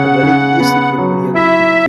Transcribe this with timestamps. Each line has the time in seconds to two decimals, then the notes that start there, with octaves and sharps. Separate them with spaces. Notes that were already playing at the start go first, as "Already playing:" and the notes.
Already playing: C#3 F#5
0.23 C#3
0.60 B3
0.98 F#3
1.35 E4 E5